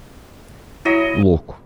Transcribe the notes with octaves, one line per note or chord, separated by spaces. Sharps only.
F#3 E4 D#5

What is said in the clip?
Louco.